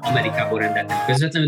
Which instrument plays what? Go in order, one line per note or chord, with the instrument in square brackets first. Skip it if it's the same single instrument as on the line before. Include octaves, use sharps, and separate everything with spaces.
[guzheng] G#2 D#3 A#3 D#4 [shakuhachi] F5
[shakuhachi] C#5
D#5
F5
[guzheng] A#2 A#3 F4 [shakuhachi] G#5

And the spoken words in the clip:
Amerikából rendeltem közvetlenül,